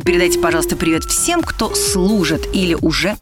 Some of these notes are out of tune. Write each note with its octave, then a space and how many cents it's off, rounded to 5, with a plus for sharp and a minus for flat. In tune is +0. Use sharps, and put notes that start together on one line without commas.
F4 +0
E6 +30
G#4 -40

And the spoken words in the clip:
Передайте, пожалуйста, привет всем, кто служит или уже